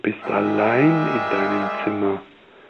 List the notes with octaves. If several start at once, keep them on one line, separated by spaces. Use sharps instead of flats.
A#2 G3 G#3 F4 E5